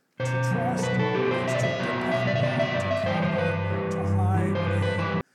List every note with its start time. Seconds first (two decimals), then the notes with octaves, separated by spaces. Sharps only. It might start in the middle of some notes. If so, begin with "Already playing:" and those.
0.20 B2 C5
0.51 F#3 B3
0.78 A4
0.83 B2 B4
0.99 A4
1.15 F#3 B3 G4
1.31 C5
1.47 B2 E5
1.55 D5
1.63 E5
1.79 F#3 B3
2.11 B2 E5
2.27 D5
2.35 E5
2.42 F#3 B3 D5
2.59 E5
2.75 G2 D5
2.91 E5
3.06 E3 G3 C5
3.22 C5
3.38 G2 B4
3.71 E3 G3
4.03 G2
4.34 E3 G3
4.55 C5
4.66 G2 B4
4.82 B4
4.99 E3 G3 B4